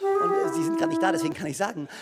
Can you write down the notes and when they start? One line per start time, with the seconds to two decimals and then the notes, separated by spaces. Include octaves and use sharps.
0.01 G4
0.15 G#4
0.29 G4
0.43 E4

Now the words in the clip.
Und äh, sie sind gerade nicht da, deswegen kann ich sagen.